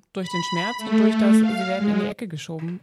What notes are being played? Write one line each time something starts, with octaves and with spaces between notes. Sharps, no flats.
B5
A3
F5
G#3